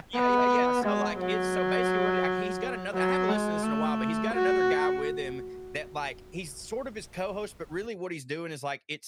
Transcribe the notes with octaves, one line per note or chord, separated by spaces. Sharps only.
B3
G#3
F#3
F#3
G#3
A3
F#4